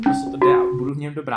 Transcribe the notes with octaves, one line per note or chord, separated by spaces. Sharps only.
C#4
F#4